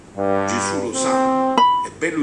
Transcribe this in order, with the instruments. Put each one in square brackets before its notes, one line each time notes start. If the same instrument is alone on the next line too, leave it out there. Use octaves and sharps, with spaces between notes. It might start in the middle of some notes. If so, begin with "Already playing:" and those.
[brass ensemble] G2
C4
[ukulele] B5